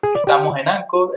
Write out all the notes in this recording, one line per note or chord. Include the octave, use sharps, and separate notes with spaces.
G#4
D5
G4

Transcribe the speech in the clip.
estamos en Anchor,